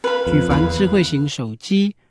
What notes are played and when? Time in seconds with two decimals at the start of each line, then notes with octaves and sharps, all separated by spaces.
0.04 B4 F5 B5
0.27 F2
0.49 E2 B4 F5 B5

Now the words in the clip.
举凡智慧型手机